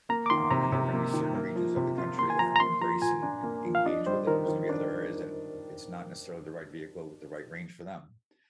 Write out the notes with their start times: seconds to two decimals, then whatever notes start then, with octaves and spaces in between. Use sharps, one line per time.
0.09 A#3 A#5
0.26 D6
0.30 D#3 C6
0.51 C3 A#5
0.72 C3
0.93 A#3
1.14 D#3
1.35 A#3
1.55 F3
1.76 C3
1.98 F4
2.18 A#3 C6
2.30 G#5
2.39 F3 A#5
2.56 A#5
2.60 A#3 C6
2.81 F3 A#5
3.02 A#2 G#5
3.22 D4
3.43 A#3
3.65 F3
3.75 F5
3.86 D4 D#5
4.07 G3 C5
4.27 D#3 A#4
4.48 D#3
4.69 D4